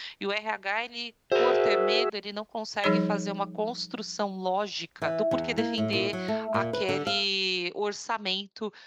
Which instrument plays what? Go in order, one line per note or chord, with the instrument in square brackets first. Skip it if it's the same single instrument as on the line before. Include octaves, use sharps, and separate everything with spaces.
[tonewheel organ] F#4 G#4 E5 [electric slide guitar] A#4 C5
[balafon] F3 G3 D#4 G#4 C#5
[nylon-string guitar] E3
E2
A#3
A2
A#2
F#3
A3
A#2
B4
D3
F5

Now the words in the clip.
E o RH, ele por ter medo, ele não consegue fazer uma construção lógica do porquê defender aquele orçamento